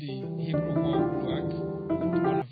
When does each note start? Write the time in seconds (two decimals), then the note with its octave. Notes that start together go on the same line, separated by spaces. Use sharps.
0.08 G3
0.23 E3
0.38 E3
0.53 D2 D4
0.68 E3
0.76 E4
0.84 D2
0.93 G4
0.99 D3 F4
1.14 G3
1.29 E2
1.45 D3
1.60 G3
1.75 G3
1.90 F1 E4
2.01 E4
2.05 F2
2.13 F4
2.24 G4